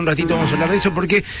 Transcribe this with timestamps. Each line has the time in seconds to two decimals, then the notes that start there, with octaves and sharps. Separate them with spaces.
0.21 E3
0.31 A2
0.41 F#2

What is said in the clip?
un ratito vamos a hablar de eso porque